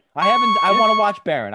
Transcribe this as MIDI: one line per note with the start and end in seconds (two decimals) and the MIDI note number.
0.22 1.18 85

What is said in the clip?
I haven't. I Yeah. want to watch Barron.